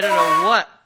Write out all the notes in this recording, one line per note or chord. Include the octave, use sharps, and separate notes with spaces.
D#5
B5
C#6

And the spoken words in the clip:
don't know what